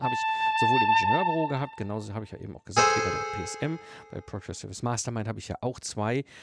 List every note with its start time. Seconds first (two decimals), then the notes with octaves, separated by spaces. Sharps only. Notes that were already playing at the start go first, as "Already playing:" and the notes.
0.02 A5
2.77 G#4 A4 C5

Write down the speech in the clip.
Habe ich sowohl im Ingenieurbüro gehabt, genauso habe ich ja eben auch gesagt hier bei der PSM, bei Project Service Mastermind habe ich ja auch zwei